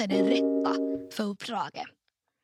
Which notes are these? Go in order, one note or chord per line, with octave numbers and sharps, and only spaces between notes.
C#4 F#4 G4 A#4 D#5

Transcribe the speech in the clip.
är den rätta för uppdraget.